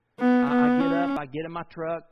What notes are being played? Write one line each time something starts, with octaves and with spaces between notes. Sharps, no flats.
B3
B3
C#4